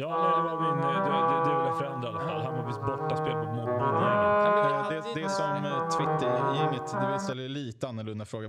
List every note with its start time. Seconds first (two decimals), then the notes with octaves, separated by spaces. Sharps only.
0.07 E3
0.59 E3
0.76 E3
0.93 G3
1.09 E3
2.12 E3
2.29 D#3
2.47 D#3
2.63 C#3
2.81 C#3
2.97 D#3
3.66 B2
3.79 C#3
3.92 E3
4.04 G#3
5.20 G3
5.70 E3
5.88 E3
6.00 C#3
6.04 D#3
6.22 B2
6.38 C#3
6.56 D#3
6.94 G#3
6.98 G3